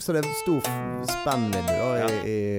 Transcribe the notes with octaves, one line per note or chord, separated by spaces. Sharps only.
A4
B2
F4
A#3
A#3
E4
C#4